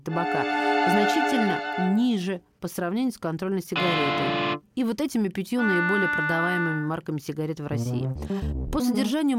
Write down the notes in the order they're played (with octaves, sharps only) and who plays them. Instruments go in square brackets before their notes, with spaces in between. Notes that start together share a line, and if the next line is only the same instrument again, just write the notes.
[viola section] D4 G#4 F5 F#5 A5
[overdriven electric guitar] D3 F4
[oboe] D4
[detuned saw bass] A#2
B2
C3
D2
G3
D2
C2
D1
B3
G#3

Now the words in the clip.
табака значительно ниже по сравнению с контрольной сигаретой и вот этими пятью наиболее продаваемыми марками сигарет в России. По содержанию